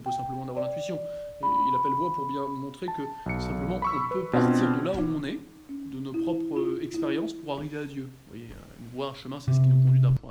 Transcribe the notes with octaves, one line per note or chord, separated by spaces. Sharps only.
G5
D5
B5
A5
B1 C#7
B5 C#6 E6
B4
B2 C4 D4 F4
D#4
C#4
E4
F4
E4
C3